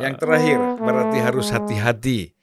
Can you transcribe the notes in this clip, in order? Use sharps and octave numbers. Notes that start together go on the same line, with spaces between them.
B3
A3
G#3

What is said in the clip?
Yang terakhir berarti harus hati-hati.